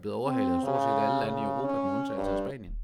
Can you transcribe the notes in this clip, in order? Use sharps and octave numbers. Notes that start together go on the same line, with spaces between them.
C4
C#3
C#3
C#4
G2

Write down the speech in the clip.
blevet overhalet af stort set alle lande i Europa med undtagelse af Spanien.